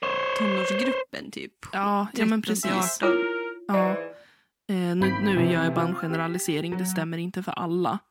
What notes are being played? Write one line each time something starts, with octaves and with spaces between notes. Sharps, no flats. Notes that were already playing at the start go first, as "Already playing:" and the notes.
C5 C#5
G#4 C5 E5
E4 F4 A#4 C#5
G#2 E3 D5
G#1 C4 B5 G6 B6 D7
C3 E3 F3
C4 F4
G4 B6
F#3